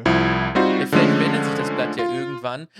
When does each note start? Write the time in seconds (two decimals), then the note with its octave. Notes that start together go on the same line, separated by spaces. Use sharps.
0.05 C2 F3 E4 G#6
0.55 G3 C4 D#4 F4 F#4 C5
0.92 D3 F3 G#3 A3 C#4
1.99 F4